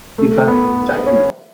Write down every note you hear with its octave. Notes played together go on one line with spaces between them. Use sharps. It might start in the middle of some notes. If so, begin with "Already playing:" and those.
A3
B3
C#4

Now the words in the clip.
第三，加以利用。